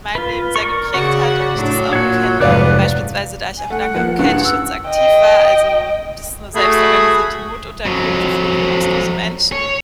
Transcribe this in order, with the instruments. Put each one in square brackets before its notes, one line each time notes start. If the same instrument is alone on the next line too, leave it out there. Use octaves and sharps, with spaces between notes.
[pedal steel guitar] F4 B4
A#4 D5 C#6
[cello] C#3 [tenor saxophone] F#4 [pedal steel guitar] D5 C#6
[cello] A2 D4 [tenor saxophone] F#3
[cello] A#2 [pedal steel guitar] C#5 F#5
[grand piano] F1 D5 F5 [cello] G#2 F#3 [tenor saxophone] B3 [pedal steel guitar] D6 F#6
[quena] G#5
[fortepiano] A3 [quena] F#5
[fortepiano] F3 A#3
[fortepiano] G2 C#3 E3 [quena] F#5
[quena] E6
[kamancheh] D#5 G5
[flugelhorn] A3 [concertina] F#4 B5 [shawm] G#4
[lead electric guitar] F2 F#3
C#5